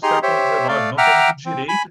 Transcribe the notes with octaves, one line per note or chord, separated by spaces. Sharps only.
D#4 G4 G#4 D#5 A#5 C6
G4 C5 C#5 E5
A3 D5 F5
E5 F#5 G5 A#5 D6 F6
C4
G#5 B5